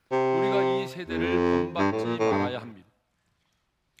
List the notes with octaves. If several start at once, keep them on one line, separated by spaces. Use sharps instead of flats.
C3
E2
F2
G2
A2
A#2
A2
G2